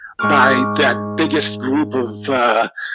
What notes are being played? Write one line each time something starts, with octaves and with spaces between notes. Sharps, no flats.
G#2 C#6 D6 F6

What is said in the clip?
by that biggest group of uh,